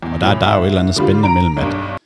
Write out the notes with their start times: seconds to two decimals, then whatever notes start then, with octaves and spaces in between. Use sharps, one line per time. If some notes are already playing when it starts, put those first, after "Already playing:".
0.03 E2
0.22 A2 C3 E3 F#3
0.44 G#2 E5
0.96 D3 G3 F4
1.23 A#5 D7
1.57 B1 G2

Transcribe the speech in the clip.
Og der, der er jo et eller andet spændende mellem, at